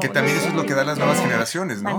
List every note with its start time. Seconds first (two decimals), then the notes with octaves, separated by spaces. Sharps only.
0.18 G3 C#4 G4 A4 A#4
0.50 D4
0.95 F3 G#3 B3 B4 C5